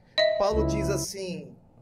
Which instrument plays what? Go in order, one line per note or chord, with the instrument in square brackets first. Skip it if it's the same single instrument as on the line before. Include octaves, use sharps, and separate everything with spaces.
[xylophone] D#5 E5
[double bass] C#2 E4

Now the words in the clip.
Paulo diz assim